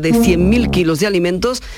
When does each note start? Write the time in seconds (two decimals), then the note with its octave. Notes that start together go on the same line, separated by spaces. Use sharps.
0.10 A#3
0.25 B1
0.39 C#2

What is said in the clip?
de 100.000 kilos de alimentos